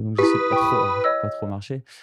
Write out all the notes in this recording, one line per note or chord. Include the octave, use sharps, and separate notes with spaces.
E4 G4 B4 D#6
G5 C#6
C#5 D#5 E6